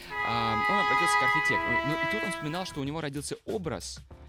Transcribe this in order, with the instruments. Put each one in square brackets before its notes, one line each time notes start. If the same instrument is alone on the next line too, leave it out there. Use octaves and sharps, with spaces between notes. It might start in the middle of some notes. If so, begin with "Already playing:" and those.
[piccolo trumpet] G#4 [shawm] B5
[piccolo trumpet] E4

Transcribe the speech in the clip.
А, Он обратился к архитектору. Ну и тут он вспоминал, что у него родился образ